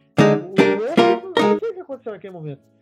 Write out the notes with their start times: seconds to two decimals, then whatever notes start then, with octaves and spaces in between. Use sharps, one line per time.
0.18 D3 G#3 D#4
0.58 G3 D4 G4 A#4
0.97 G3 A#3 F4 A#4
1.37 G#3 D#4 A#4